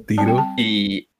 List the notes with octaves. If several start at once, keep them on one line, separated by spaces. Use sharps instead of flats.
G3 C4 A5
G5
A5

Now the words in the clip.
tiró. y